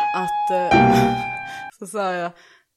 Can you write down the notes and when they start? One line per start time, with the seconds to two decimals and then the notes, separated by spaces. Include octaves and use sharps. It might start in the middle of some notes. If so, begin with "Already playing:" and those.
Already playing: G#5
0.71 C2 B2 G3 A#3 G5